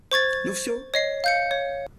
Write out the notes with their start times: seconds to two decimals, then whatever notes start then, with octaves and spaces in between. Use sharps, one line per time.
0.12 C5 C#6 G#6 A6
0.94 C#5 D#5 C7
1.24 F5 G6 C#7
1.51 C#5